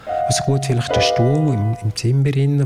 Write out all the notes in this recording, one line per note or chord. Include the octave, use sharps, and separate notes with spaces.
D#5 F5 F#5
G4 B4 D#5 F5